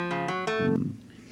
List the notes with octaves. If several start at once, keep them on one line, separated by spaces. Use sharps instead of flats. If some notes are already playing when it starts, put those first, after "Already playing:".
Already playing: F3
C#3
F#3
A3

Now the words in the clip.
Hm.